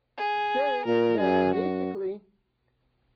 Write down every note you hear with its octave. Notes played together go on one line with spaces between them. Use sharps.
G#4
A#2 A#4
F#2 G#4
F#2 F#4